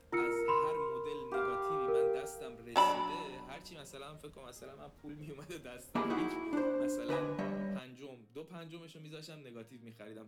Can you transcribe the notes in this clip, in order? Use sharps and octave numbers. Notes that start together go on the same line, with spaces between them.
F4 A#4 E6 C#7
B5 C6
G4 F5
A#4
F#3 D4 B5
A#3 E4 G4 G#4 D#5 E5
D#4 E4 F#4 G#4 E5 F#5
D4 C5
D3 B4 D#5 G#5
G3 C#5 D#5 E5